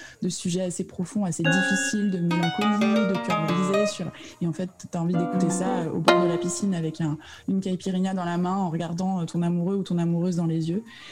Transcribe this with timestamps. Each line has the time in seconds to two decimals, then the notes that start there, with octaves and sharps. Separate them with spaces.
1.44 C4 C#4 F#6 G#6 F7
2.31 D#4
2.43 F#5
2.61 G#3
2.81 G3
2.96 A#4
3.14 A#3
3.30 G#3
3.48 D3
3.74 D#5
5.13 B3 D4 D5 F5
5.32 F#3 C4
5.46 F4 A5
5.66 B3 A4
6.08 F4 D#5